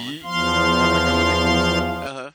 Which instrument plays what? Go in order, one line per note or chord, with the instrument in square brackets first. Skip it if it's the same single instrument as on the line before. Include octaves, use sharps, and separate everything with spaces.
[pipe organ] E2 F3 F5 C6